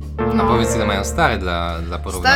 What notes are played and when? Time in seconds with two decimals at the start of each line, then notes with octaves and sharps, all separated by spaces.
0.19 A#2 A3 A4
0.36 A4
0.53 A#2 A3 A#4
0.63 C5
0.71 D5
0.80 C5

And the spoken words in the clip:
No. A powiedz ile mają stare dla, dla porównania.